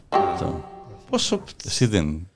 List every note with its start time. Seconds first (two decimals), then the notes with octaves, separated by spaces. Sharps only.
0.12 F3 F#3 G4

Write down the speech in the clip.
Ναι. Αυτά. Πόσο. Εσύ δεν.